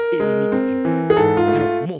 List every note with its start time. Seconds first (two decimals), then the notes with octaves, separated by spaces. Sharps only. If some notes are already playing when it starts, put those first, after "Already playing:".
Already playing: A#4
0.20 G#3
0.52 C4
0.85 E3
1.10 G#4
1.16 G#2 A4
1.37 F4
1.48 A3
1.59 F4